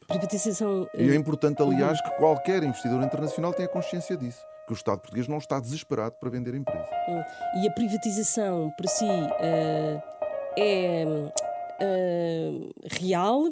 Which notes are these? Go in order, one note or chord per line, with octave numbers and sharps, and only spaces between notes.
D#5
F5
F#5
F5
C#5
F5
F#5
F#5
F5
D#5
C5
C#5
D#5
D#5
F5
F#5
F5
D#5
F5
D#5
F5
D#5
F5
D#5
F5
D#5
D#5
C#5
F5
D#5
C#5
D#5
D#5
F5
F#5